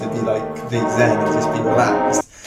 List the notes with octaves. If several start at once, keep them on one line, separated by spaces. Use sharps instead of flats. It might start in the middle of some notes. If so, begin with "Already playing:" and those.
Already playing: D#2 D#3 A3
D#2 D#3 F#3 A3 D#4
E2 C#3 F#3 C4 D#4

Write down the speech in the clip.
to be like complete zen and just be relaxed.